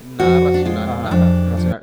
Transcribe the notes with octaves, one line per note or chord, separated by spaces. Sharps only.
F2 F#4
D4
G#3 F4
F2 D4
F3